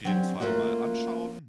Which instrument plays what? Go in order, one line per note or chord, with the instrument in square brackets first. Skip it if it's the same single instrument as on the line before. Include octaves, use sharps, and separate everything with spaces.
[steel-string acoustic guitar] F#3 G3 C4 C#4
A3 A#3 C#4 F4 F#4